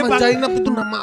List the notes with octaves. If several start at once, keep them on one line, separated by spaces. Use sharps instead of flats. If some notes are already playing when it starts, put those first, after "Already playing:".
G#4
G4
F5
F#4
A3
F6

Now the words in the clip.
nama pak Jainab itu nama